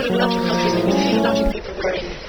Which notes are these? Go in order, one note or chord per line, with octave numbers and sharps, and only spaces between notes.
F#3 A#3
F3
A2
G3 C#4
A3 C#4